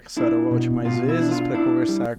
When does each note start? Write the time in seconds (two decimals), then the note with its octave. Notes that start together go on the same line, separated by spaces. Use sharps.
0.17 D4 E4
0.51 B2
0.85 B2 F4
1.08 E4
1.20 D4
1.31 F4
1.54 D4 E4
1.89 G3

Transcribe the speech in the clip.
que a senhora volte mais vezes para conversar